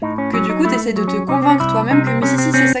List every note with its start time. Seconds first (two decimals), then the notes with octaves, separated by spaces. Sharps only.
0.02 A2 D#4
0.18 C#4
0.34 F#3 C#4
0.50 D#4
0.65 A3 E4
0.96 F#3
1.08 C#4
1.28 C3 D#4
1.35 C#4
1.42 C4
1.49 C#4
1.60 C2 E4
1.91 C3 D#4
2.07 C4
2.22 C3 C#4
2.38 C4
2.54 C4 C#4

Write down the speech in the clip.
que du coup, tu essaies de te convaincre toi-même que mais si, si, c'est ça